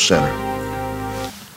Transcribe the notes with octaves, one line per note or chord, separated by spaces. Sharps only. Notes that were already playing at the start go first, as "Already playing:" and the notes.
G#1 C4 G4 A#4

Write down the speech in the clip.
sinner.